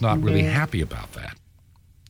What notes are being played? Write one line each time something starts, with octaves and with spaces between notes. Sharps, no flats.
D#3
D#3